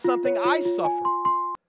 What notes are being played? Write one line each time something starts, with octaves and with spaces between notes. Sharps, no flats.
F4
C#5
F4
F4
G#5
C6
C6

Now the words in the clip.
something I suffer,